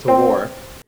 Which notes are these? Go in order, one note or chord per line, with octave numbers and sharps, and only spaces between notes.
C4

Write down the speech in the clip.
to war,